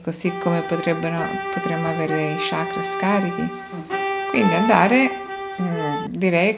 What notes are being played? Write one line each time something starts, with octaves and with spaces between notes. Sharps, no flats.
G4
G4
G4
G4
A4
G4
G4
A4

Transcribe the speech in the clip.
così come potrebbero, potremmo avere i chakra scarichi. Mm. Quindi andare, mm, direi,